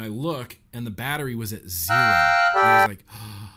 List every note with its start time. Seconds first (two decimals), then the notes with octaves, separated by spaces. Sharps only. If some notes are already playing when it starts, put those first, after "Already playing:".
1.90 F5 G5 A#5 E6 F#6
2.55 G4 A4 D5 G5 B5